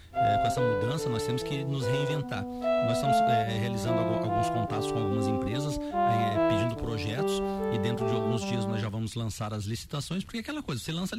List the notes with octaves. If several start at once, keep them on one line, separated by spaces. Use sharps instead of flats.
C3 F5
D3 B4
D3 A4
E3
C3 B4
B3
E5
A3 F5
G3
F3 E4
E3 F4
D3 G4
C4
D4
G3 F4
E3 E4
D3
G3 G4
A4
A3 G4
G3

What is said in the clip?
é, com essa mudança, nós temos que nos reinventar. Nós estamos é, realizando alguns contatos com algumas empresas, é, pedindo projetos, e dentro de alguns dias nós já vamos lançar as licitações, porque é aquela coisa, você lança a